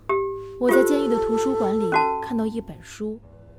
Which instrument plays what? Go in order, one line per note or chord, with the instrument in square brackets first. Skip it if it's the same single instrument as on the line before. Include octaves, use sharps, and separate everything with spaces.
[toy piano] G4
[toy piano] F4 G4 C5 [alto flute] A4
[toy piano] C#4 F#4 A5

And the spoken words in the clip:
我在监狱的图书馆里看到一本书，